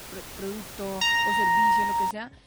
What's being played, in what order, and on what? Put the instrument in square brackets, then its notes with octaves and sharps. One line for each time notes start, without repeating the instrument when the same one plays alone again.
[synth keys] A#5